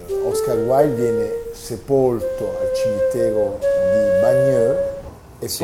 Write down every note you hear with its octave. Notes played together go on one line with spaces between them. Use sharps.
G4
A4
A#4
A#4
C5
C#5